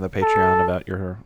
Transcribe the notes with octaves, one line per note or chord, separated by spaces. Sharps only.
A4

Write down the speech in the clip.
the Patreon about your